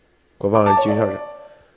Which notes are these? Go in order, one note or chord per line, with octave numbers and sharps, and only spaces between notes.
D6
A5
C#5
D5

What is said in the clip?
国防生、军校生，